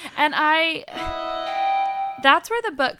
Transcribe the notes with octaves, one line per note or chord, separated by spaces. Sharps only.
E4 D#5 F#5
G5